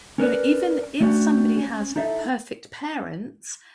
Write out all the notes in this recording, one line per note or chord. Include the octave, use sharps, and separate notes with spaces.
C#4 A#4 B4 D5
A3 C#4 D4 F#4 G4
C#4
D#4 E4 A4 E5